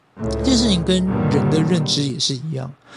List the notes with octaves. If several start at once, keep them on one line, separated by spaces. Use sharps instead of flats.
C#2 A2
G2 A#2 D3 D#3 F#3 G3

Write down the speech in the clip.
这件事情跟人的认知也是一样，